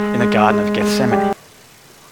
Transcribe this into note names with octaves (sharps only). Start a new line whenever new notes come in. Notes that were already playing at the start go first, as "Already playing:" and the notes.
Already playing: G#3
G#3
G#3
G#3
G3 G4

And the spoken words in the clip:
in the Garden of Gethsemane.